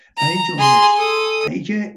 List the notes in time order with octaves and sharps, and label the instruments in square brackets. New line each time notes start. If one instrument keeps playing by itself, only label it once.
[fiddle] A#5
G#4 C6
A4 D#6